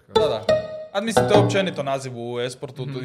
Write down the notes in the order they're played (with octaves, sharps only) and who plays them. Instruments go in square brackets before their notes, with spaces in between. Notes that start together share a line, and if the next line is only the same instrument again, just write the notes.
[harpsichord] A4
D#5
B2
A#1